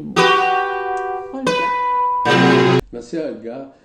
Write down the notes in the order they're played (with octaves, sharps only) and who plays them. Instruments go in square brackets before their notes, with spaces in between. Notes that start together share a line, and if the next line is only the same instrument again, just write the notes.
[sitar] F#4 G4 B4
B4
[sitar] A2 C4 [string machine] C3 F#3 G#4